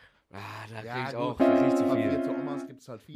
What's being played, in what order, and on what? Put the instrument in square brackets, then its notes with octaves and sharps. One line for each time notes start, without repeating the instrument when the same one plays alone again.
[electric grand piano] C4 C#4 F4 D#5 E5